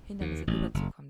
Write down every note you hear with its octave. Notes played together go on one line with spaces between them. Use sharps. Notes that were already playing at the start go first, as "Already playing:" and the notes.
D#2
A1
F#1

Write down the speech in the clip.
Hindernisse rüberzukommen.